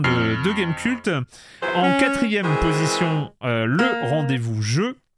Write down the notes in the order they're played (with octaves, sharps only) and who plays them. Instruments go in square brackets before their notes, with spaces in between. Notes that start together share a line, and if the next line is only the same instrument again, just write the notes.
[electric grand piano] F2 F6 C7
[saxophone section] E3 F#3 B3 F4 G#4 C5
C#4
E3 G#3 C4 F#4 G#4 A#4
[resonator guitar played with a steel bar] A#3